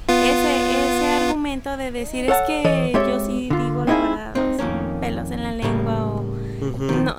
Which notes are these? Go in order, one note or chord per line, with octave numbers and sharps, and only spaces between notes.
B3 F4
A4 C#5 F#5 A5
E3 A4 C#5 D#5
G#3 C4 G4 A4 C#5 E5
D3 F4
C4 D#4 E4 G4 G#4
C4 D#4
F2 D#3 A#3 C#4
A2 C#3 G3 A#3
D#3 F3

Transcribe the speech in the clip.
ese, ese argumento de decir es que yo sí digo la verdad o sin pelos en la lengua o no,